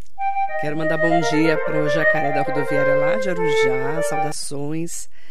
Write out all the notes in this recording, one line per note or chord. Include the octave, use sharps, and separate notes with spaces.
G5
G5
D#5
D#5
D#5
F5
A#4
A4
A#4
C5
D5
C5
D5
D#5
G5
F5
G5
C5
A#4
C5
A4
A#4
D5
G5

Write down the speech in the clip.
Quero mandar bom dia para o jacaré da rodoviária lá de Arujá, saudações